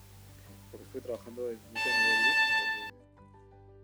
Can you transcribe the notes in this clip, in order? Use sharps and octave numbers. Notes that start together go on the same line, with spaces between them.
A5